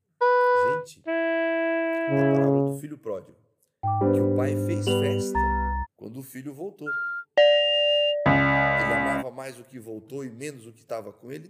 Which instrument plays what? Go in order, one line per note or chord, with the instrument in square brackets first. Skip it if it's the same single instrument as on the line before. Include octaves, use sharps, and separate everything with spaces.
[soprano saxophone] B4
E4
[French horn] C#3
[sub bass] G#2 [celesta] G5 D6
[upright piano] G3 B3 [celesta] D4 C5
[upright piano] G3 B3 [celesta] F7 F#7
[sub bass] C2 [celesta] A#5 A6
[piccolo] F6
[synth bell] D5 [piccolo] F7
[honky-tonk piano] C#2 [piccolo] B6